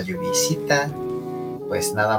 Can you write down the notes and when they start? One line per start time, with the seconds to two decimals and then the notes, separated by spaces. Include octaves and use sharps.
0.13 D2 D3 G#3 B4
0.50 G#4
0.86 C#3 E3 B3 D4 F#4
1.22 F#4
1.58 F#2 D3 F#3 G#4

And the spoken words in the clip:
lluviecita, pues nada